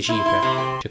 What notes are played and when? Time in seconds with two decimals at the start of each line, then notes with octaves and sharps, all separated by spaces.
0.09 E4 C6
0.26 E4
0.43 C3
0.58 C4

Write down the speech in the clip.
cifre. Cioè,